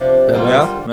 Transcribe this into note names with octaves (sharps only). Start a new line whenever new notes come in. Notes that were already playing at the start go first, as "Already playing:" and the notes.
Already playing: C3 F3 D4
D3 G3 A#3 F4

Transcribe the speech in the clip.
Wer weiß. Ja, ja.